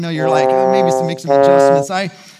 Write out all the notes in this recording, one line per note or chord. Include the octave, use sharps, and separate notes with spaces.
C3
C#3